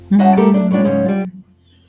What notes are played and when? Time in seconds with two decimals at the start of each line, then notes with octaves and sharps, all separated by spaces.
0.19 F2 C#4 D#5 E5 F#5 A5
0.37 A3 E4 G4 A4 A#4
0.54 A3 D4
0.71 A2 C#4 D4 F4
0.84 G#2 C#3 C#4
1.06 G3 F4